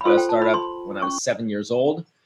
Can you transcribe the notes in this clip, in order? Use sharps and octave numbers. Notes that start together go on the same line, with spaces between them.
B5
F4 A4 C5 C6
G5
A5
B5
C6
C#4 C#6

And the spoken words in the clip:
uh, startup when I was seven years old.